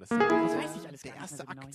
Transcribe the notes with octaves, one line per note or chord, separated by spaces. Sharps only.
A#3
G#4
E4